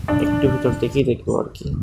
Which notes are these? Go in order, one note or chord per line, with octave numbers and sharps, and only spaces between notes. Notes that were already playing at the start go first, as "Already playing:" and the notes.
D4